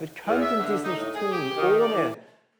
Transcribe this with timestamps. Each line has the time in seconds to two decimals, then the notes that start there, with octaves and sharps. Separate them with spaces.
0.27 E2
0.41 E5
0.57 D3
0.82 D#4
0.96 A2
1.13 G#4
1.30 G4
1.56 D#3
1.79 D5
1.93 E3